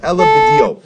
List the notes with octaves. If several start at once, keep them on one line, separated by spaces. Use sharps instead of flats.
A4